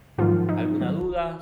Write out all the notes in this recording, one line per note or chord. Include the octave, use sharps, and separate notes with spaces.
G#2 D#3 F3 F#3 F4
D#4
D#3 F#3